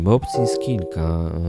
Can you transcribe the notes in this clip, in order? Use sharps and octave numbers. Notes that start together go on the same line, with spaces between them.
G5
E4 G4 A#4 C#5 F#5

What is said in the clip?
bo opcji jest kilka